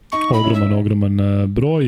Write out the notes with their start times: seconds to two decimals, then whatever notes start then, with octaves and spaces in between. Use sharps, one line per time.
0.12 D#4 C#6
0.33 B5
0.43 C#4 E4
0.54 E5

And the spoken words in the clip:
ogroman, ogroman e, broj.